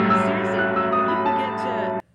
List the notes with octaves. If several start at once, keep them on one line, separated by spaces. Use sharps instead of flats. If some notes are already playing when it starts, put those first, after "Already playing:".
Already playing: A1 G2 F#3 A3 E6
E6
F#6
E6
D#6
B5
A5